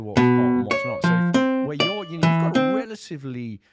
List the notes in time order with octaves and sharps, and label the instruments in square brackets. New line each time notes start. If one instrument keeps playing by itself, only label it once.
[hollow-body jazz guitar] B2
C#5
F3
C4
D5
E3
C4